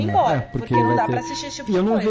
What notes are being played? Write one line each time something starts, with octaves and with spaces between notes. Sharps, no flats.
F5
E4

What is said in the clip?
embora, é, porque, porque não dá ter... para assistir esse tipo e de eu não coisa.